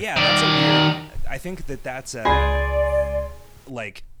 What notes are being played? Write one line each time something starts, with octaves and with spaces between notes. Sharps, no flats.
D#3 D5
C#2 F4 G#4 D5 G#5 C6